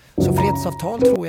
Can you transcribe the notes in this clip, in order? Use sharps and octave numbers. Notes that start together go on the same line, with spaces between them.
C#2 F#2
A#5
C4 B4